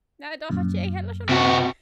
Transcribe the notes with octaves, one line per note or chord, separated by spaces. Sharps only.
F#2 A#2
C3 F#4